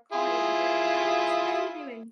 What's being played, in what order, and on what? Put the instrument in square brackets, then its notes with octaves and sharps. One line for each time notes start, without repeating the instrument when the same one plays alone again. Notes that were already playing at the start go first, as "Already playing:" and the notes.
[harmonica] E4 F4 G#4